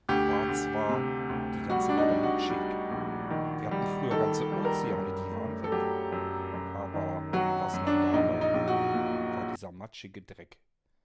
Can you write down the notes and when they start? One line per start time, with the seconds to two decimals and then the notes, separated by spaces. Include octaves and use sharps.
0.09 D2 G4
0.49 D2
0.89 C3
1.30 D2
1.70 G3 F#4
1.89 D4
1.97 D#4
2.10 G3
2.23 F#4
2.50 G3
2.91 A#1
3.30 D#3
3.71 G3
4.11 D#3 A4
4.52 G3
4.65 A#4
4.91 F#2
5.32 A3
5.64 A4
5.72 F#3 G4
6.12 F#2
6.54 F#2
6.94 D#3
7.33 F#3 F#4
7.73 F#2
7.87 D4
8.13 A#1 D#4
8.41 D#4
8.54 A#1
8.68 F#4
8.94 A#2